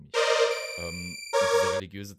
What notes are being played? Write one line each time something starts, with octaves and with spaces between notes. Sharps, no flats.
A#4 C5 D5 D#5
D7
A#4 C#5 D6 G#6